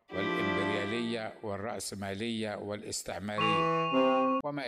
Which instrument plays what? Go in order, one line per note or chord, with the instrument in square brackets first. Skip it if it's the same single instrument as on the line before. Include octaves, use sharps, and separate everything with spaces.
[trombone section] F3 D4 [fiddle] E4 G4
[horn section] E3 [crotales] C#6 D#7 F7
[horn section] C3 [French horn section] C4